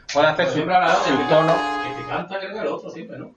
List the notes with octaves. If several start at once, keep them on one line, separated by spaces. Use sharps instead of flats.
E3 F#3 F4 G#4
D3 F4